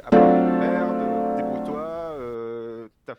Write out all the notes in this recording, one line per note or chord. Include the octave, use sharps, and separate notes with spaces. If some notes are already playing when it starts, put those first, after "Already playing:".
F#3 A3 C4 D4 F4